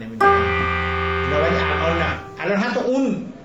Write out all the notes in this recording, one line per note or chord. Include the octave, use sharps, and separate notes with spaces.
E2 F3 G4